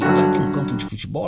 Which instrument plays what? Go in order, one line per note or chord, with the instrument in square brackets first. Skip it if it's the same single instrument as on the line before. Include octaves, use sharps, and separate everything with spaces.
[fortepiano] G2 D3 F#3 F#4